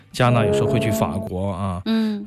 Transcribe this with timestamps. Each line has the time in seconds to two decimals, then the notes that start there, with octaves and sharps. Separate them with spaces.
0.24 C#2 C#3 F3 G#3
0.64 A3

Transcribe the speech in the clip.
加纳有时候会去法国啊，嗯。